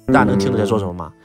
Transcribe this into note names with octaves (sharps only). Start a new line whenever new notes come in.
C3
G#2
G2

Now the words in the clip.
大家能听懂在说什么吗？